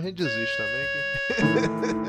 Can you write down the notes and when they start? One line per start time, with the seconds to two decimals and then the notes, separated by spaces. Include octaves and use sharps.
0.24 C#5
1.42 A2 D#3 E3